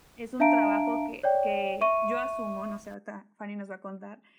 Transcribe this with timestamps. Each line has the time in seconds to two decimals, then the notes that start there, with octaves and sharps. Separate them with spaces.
0.40 D4 E5 F5 A5 A#5 D7
1.23 C#5 D5 G5
1.81 E5 C#6 D#7